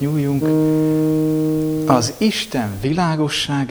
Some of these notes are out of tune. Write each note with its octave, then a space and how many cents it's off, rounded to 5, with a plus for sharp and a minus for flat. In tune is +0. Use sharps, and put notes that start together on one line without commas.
D#3 +5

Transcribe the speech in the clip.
nyúljunk. Az Isten világosság,